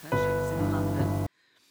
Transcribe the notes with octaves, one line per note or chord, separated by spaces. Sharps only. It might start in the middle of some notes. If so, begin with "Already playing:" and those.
G1 B4
G2 E3
G1